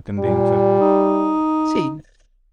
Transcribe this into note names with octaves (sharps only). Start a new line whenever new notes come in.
A#2 G3
D#4